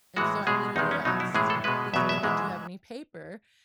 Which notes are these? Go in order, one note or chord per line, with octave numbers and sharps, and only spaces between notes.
A2 E3 G#3 F#4
B2 G#3 G#4
E2 D#3 G#3 D#4
C#4
B2 F#3 D#4
E4
A2 E3 G#3 G#4
A4
B2 G#3 B4
E2 B2 F#3 E5
E5
G#2 E3 G#3